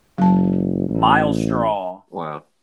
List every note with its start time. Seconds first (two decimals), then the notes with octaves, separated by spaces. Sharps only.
0.18 F#1 F#3 A5
0.89 A1